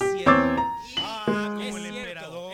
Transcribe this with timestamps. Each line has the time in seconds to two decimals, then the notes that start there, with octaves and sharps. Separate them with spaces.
0.01 G4
0.26 E2 C4 C#5 D6 E6 A6
0.57 A#5
0.97 F#7
1.27 G#3